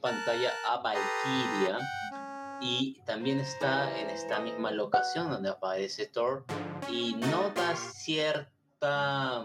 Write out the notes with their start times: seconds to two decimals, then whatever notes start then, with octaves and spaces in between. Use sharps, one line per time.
0.05 A#4 A5 F#6
0.94 G4 A4 B4 A#5 C6 D#6
1.78 F#5 G5
2.11 C#4
3.21 C5 A#5
3.61 E3 G3 A3 C#4
4.29 A4 D#5
4.94 F#5
6.49 G#2 D3 F3
6.82 C#4
7.22 A3 D#4 F#4 D#5 A6
7.56 A#2 F4 G4 C6 C#6 F6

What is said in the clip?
pantalla a Valkyria y también está en esta misma locación donde aparece Thor y nota cierta,